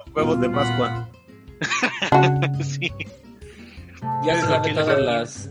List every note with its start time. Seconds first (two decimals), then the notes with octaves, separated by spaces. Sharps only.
0.16 D#1 B2 G3 F4
0.54 A#2 F#5 B5
2.12 C#3 D4 F#4
4.01 C3 A3
4.42 G#2 B2 D3 B4
4.87 F4 G#4 C#5 E5 F5